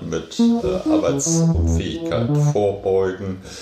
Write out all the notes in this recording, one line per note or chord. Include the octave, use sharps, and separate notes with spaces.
A#3
F#3
D#4
C#3
E3
E2
E3
A#2
D3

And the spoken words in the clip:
mit äh, Arbeitsunfähigkeit vorbeugen,